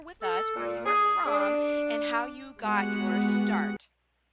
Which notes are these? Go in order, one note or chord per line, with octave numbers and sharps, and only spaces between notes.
A4
A#2
G#4
D4
G#3 B3 F#4 G4 F#5